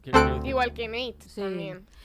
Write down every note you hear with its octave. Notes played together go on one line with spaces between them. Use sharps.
D2 C4 A4 F#6 D7